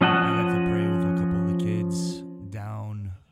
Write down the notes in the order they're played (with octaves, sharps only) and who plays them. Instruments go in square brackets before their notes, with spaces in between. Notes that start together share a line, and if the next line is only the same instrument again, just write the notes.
[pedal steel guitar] F3 C#4 D#5 F#5 A5